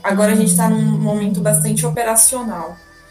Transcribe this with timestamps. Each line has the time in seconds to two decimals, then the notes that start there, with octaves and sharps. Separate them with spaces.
0.10 G3
0.42 F3
0.77 D#3
1.12 G#3
1.22 G3
1.33 F3
1.43 D#3
1.77 D#3